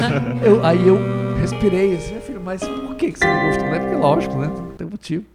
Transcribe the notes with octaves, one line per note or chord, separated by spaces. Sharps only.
B2 A#3 B3
G3
G#4 A#4 D5
C4 C#4 G#4 D#5
C2 F4 G4 A6 B6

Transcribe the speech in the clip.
eu, aí eu respirei, assim, minha filha, mas por que, que você não gostou? Não é porque, lógico, né? Não tem motivo.